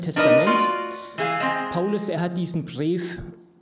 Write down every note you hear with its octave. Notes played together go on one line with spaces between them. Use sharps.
D4 D#4 A#4 B4 D#5
F4 F#4 D5
E3 G#4 F5
G#3 C4